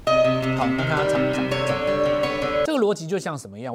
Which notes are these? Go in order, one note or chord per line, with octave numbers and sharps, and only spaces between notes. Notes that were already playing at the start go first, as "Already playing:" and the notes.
C3 D#5
C3
C3
C3
D#3
G3
C3
C3
D3 C#5
D3
G3
D3
B3 C#5
D3